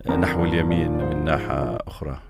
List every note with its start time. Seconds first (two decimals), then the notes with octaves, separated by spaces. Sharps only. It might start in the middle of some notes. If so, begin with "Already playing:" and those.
0.08 F2 D3 F3 A#4
0.39 G2 F3
0.70 A#2 F3
0.95 D5
1.00 G#2 F3 C5
1.31 G#2 F3
1.61 A#2 F3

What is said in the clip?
نحو اليمين من ناحية أخرى.